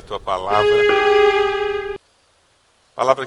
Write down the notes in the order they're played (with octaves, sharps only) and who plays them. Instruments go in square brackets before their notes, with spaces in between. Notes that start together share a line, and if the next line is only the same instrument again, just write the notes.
[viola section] G#4
[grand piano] G4